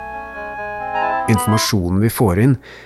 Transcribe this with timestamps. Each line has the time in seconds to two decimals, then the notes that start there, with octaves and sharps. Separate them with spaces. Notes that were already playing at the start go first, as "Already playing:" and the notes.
Already playing: A3 G#5
0.13 C#4
0.34 G#3
0.57 G#3
0.79 C4
0.94 A#5
1.01 E4 A5
1.24 B3
1.35 B5
1.46 E4
1.52 C6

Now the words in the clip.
Informasjonen vi får inn,